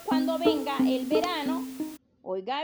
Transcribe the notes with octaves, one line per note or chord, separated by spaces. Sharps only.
C4
D#4 A4
C4
D#4 A4
C4
D#4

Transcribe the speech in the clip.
cuando venga el verano, oiga